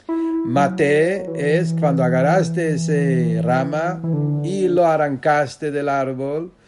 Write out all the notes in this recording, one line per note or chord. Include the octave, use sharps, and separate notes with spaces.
E4
F#3
F#3
E3
E3
D3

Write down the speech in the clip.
Mate es cuando agarraste ese rama y lo arrancaste del árbol,